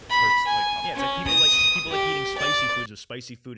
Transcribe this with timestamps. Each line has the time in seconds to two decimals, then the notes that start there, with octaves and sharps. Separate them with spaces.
0.10 B5
0.46 G#5
0.95 C#4
1.27 D#6
1.91 G4
2.38 D5